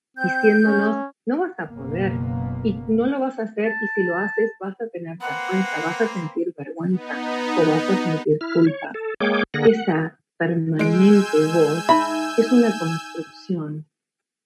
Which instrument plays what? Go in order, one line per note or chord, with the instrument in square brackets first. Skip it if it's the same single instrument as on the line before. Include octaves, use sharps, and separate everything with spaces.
[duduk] C4 [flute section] G6
[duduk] C#4
[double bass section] F#1 B2 A#3 B3
[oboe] A5
[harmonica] A#3 C4 B4 [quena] F#5
[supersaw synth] B3 D#4
[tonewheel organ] E4 F6
C#5
A4
G#3 A#3 G#4 C#5 G5 D6
D3 A#3 G#4 F#5 A#6
F#5
[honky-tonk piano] G#3 D7 [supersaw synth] G#5 E6 G6
[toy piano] D#4 E5 [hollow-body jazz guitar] B5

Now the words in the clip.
diciéndonos, no vas a poder y no lo vas a hacer y si lo haces vas a tener vergüenza, vas a sentir vergüenza o vas a sentir culpa. Esa permanente voz es una construcción.